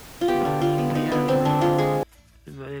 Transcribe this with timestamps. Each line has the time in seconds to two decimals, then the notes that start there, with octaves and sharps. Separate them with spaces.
0.21 F4
0.28 B3 G4
0.45 D3
0.62 D3 F4
0.78 B3
0.95 B3 D#4
1.12 D3 B3
1.28 D3 C4
1.45 D3 D4
1.61 G#3 F4
1.78 G#3 G#4